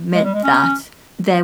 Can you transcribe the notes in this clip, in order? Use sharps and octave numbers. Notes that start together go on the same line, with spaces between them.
G#3
G3
G#3
C#4